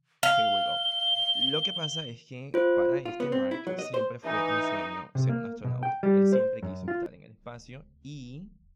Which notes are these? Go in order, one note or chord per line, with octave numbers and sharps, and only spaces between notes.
F5 G7
F4 C5
F4
B3
C4
E4
F#3
D#5
C5
E3 D#4
C3
A#3
B2
G5
G3
C5
F#2
F4